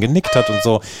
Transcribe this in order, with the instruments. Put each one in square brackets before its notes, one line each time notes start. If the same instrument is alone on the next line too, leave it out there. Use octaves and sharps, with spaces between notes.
[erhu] D#5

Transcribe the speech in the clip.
genickt hat und so.